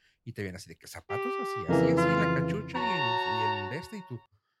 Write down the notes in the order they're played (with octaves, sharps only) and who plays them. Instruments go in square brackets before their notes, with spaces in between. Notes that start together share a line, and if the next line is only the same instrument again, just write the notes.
[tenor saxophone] G4
[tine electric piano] F2 C#3 E3 [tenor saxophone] A#3
[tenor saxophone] F4
[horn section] F#4 C#5 A5 A#5